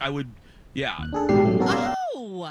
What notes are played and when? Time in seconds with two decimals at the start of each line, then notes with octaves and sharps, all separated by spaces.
0.99 D#2 F#6
1.13 D4 G#4 A4
1.29 A1 G#2 B2 G3 G4 C7
1.45 F#2 F#3 A3
1.59 B2 C#4 F#4 A4 A#4
1.71 D5 F5 A#5 C6 E6